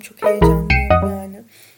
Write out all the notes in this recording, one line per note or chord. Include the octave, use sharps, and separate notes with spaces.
A4 B4 D#5
B1 E3 G#4 A#4 B5
C2 G5 C7 C#7 D#7 E7
F2 D#5 F#5 D#6
G3